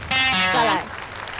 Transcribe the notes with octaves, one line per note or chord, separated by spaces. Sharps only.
C4
F#3
D#3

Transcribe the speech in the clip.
再来。